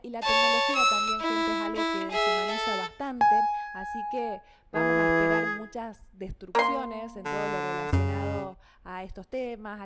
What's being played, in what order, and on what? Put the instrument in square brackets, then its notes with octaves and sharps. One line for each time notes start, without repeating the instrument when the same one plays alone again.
[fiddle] C#5 A5
E6
E4
E4
G#4 E5
A4
[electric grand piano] G#5
[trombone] E3 [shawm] G#4
[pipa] A#3 C6
[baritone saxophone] D3
[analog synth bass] F#2 [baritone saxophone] C#3